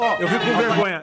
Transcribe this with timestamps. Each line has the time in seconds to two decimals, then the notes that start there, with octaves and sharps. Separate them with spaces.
0.01 D#5
0.26 F#3 F#4
0.40 D3 G#4
0.69 D3 E3